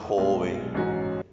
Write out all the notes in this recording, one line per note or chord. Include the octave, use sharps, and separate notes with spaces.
B1 B2 G#3
A1 G#2 F#3 C#4 F#4